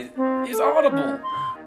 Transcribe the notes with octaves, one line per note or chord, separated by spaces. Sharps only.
C4
A4
C#5
C#4
C6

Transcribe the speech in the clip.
Is, is Audible.